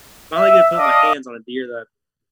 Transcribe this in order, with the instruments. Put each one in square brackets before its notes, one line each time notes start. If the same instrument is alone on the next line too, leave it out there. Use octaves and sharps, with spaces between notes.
[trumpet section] E5
D5 D#5 F5 A5 D6 D#6